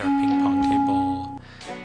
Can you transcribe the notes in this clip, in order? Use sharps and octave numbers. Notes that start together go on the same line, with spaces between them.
C#4